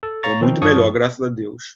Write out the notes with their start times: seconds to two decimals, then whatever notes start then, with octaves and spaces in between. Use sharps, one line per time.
0.03 A4
0.23 C#5 F5 A#5 C#6 A6
0.41 D#3 F3 C4 D#4
0.62 G2 F3 C#5 C#6 D#6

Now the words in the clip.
Estou muito melhor, graças a Deus.